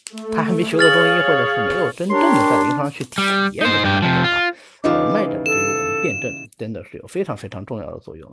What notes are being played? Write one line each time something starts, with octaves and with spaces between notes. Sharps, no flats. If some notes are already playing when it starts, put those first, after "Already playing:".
A3
G#4 C#5 F5 F6 A6 F#7
D4 G4 A#4 C#5 C6
G3
D#4 C5
G2 G4
C3 F3
F4
C#3 E3 G3 D#4 F4 D6
A4 E7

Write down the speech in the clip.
他还没学过中医，或者是没有真正的在临床上去体验这个脉诊啊。呃，脉诊对于我们辨证真的是有非常非常重要的作用。